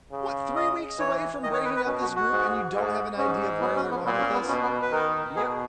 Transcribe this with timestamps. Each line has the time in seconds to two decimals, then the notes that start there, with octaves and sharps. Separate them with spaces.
0.12 C#3
0.56 D#5
0.99 E3 C#5
1.43 D#3 D#5
1.53 C#5
1.65 B4
1.76 B4
1.86 B2 C#4
2.01 F#4
2.16 F#4
2.30 G#2
2.74 G#2
3.18 G#2 C#4
3.61 B3
3.76 C#4
3.91 B3
4.05 A#2 B3
4.19 C#4
4.33 B3
4.48 B2 C#4
4.63 B3
4.82 B4
4.91 D#3 A#4
5.36 B2 G#4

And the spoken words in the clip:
what three weeks away from breaking up this group and you don't have an idea of where they're going with this Yep.